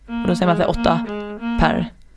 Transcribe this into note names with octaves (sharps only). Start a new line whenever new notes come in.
A#3
G#3
A#3
G#3
A#3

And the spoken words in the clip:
Och då säger man att det är åtta per,